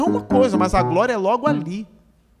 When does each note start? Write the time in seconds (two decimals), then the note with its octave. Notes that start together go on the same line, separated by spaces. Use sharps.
0.07 G#2
0.31 G2
0.54 G#2
0.77 B2
1.47 D3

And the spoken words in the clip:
é uma coisa, mas a glória é logo ali.